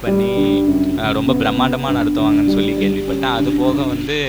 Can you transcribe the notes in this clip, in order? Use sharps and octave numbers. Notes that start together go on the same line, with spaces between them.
G3
D3
F#2
C#3
B3
B3
G2
D3
G3
G3
C#4
D3
F#2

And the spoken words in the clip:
பண்ணி ரொம்ப பிரம்மாண்டமாக நடத்துவாங்கன்னு சொல்லி கேள்விப்பட்டேன். அது போக வந்து